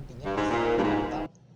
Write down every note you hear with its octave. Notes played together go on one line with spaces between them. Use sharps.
G2
G#2
A#2
G2
G#2